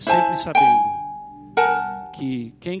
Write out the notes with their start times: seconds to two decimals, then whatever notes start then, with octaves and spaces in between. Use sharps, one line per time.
0.07 E4 C5 G#5 A5
0.55 G5 G#5
1.57 A#4 F#5 G#5 A5